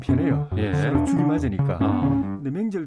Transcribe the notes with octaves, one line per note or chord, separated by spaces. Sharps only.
F#2 C#4
D3
F#2
D3
E2 D4
C#4
C#3 D4
E2
C#3
G2 C#4
B3
D3 C#4
G2